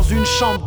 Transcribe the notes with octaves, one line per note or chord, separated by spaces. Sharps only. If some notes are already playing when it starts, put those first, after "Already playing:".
B4